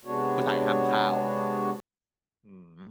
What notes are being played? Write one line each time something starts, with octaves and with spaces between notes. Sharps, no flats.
C3 G#3 B3 D4 F#4 C#5